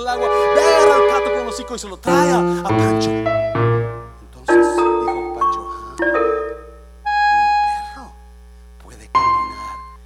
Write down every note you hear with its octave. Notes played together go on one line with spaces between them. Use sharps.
G#4 B4 D5
F3
A2
E5
A#2
D4 D#4 F4 A#4 D5 D#5
A4 A#5 D#6
G5
C#6
E4 D5
A4 A#4 E5 D#6
G#5
C6